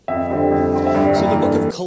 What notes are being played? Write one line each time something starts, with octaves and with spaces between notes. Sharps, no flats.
F2 E5
D3 G3 C4
F2
D3 G3 C4
E5
G2 D5
D5
E3 A#3 E5
D5
G2 A4